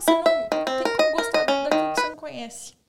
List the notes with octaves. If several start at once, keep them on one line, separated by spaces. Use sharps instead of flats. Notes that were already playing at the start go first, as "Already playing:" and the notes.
E4
E5
D#3
C4
A#4
D#5
A#4
D#5
C#4
D#3
B4